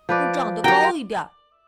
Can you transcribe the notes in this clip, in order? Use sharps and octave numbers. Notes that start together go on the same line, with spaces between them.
F3 B4 D5
F#3 G4 A#4 G5 A#5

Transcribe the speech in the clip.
我长得高一点，